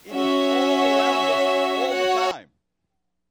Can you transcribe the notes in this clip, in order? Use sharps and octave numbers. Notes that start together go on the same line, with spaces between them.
C#4 F#4 C#5 E5
F#4 C#5 F#5